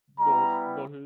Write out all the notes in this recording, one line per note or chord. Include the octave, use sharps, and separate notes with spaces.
G3 B3 E4 A#5